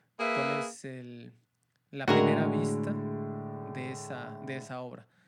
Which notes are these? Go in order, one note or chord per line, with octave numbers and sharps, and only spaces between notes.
A#3 G#4 B4 E5
A2 D3 G#3 F#4 G#4 A#4